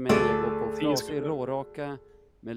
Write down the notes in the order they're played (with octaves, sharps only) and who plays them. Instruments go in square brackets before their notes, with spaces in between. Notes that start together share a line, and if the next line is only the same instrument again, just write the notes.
[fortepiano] D2 [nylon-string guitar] G#4 A4 D5